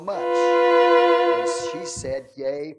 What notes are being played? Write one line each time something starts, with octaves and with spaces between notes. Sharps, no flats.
F4 B4